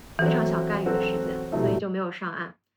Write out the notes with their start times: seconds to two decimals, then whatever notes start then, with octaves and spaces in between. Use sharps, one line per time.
0.19 E3 F#3 C4 F#4 A4
0.86 F#3 C4 F#4 A4
1.52 C3 F#3 A3 E4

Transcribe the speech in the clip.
非常小概率的事件，所以就没有上岸。